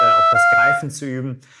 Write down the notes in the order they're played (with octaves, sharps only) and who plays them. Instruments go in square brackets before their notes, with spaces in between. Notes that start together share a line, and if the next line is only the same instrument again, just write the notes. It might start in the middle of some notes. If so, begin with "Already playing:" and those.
Already playing: [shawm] E5
F5